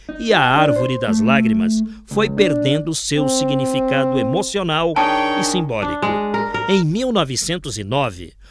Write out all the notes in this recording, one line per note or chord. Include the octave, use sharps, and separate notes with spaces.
D#4
G4
D4
C5
A3
C#2
D4
C4
D#3 D4 G#4 A#4 C#5 G5 A5
D4
G#3
A#4
A#4